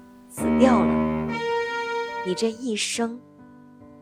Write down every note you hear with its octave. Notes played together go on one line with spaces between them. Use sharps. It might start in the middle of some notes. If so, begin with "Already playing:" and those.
D#2
A#4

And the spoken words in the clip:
死掉了。你这一生